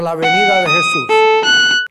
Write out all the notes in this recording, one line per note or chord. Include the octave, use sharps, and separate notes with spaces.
F#5
D#6
A4
F#6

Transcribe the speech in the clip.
la venida de Jesús